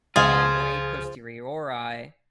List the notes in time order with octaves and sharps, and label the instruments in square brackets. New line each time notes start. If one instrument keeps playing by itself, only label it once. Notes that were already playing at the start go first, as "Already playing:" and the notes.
[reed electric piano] C#2 G#6 A6 [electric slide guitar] F4 C5 [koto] G#4 [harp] F5 C6